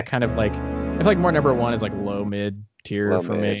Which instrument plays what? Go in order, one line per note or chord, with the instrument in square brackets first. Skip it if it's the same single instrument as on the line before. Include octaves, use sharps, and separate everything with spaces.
[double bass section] D2 B2 E3 G#3 A3 C#4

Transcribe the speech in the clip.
got kind of like I feel like more number one is like low mid tier Low for mid.